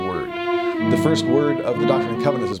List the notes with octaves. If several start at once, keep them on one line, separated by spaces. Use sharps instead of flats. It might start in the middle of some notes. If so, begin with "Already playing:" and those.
Already playing: F#4
F4
G#2 D#3 F#3 A3 E4
E4
D2 D3 F3 A#3 F4
F#4